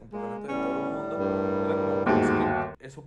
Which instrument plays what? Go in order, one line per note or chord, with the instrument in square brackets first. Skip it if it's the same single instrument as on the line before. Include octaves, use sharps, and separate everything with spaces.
[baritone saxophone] G#3 [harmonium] A#3
[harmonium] A2 G3 [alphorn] B3 [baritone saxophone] C#4
[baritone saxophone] G2 [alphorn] A#4
[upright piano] G1 D#2 [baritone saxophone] G#2 [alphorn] F#4